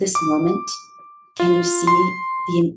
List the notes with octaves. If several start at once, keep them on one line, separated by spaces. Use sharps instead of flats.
D6
F4
C6